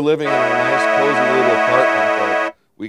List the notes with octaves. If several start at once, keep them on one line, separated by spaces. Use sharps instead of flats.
A3 E4 C#5 D#5 E5 F#5